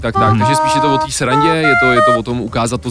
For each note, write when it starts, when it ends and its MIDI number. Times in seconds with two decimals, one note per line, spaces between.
0.15 0.32 67
0.40 1.04 63
1.31 1.52 69
1.63 1.93 77
1.96 2.15 75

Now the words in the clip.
tak, tak. Mhm. Takže spíš je to o té srandě, je to, je to o tom ukázat to